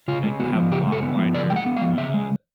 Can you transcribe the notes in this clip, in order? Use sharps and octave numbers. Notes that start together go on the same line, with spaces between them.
C#3 F4
G#3
B3 F#4
F3
C#3 G4
G#3
A4
B3
F3
C#3 D5
G#3 G5
F#5
B3
F5
F3
C#3 E5
G#3